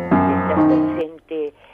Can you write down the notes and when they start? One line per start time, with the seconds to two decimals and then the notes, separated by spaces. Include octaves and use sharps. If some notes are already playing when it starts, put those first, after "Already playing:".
Already playing: F2
0.11 F#2
0.56 D#3